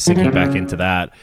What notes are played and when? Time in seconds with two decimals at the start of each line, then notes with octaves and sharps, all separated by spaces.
0.07 F3
0.16 F#3
0.24 C3
0.33 C#3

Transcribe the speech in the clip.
sinking back into that.